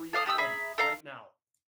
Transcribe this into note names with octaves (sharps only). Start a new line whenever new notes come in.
A4 F5 D6 D#6
A3 G4 D#6 E6
G#4 E5 A#5 B5
A4 F5 A#5